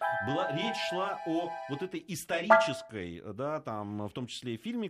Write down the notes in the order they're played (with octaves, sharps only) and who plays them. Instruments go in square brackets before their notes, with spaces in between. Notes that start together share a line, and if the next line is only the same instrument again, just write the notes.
[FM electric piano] E5 G5 G#5 B5 G6 A6
[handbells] E5 A5 D6 F6 G#6 B6